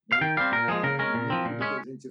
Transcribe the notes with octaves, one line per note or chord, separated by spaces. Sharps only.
F5
D#3 G5
G3 C4 F5
A#2 A#4
F3 G#3 G#4
C#3 A#4
G#3 C#4 A#4
A#2
F3 C4
A#2
G#3 C#4